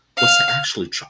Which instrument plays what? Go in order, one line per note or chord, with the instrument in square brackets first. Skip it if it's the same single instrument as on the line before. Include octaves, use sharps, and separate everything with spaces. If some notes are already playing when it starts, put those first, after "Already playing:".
[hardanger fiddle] F5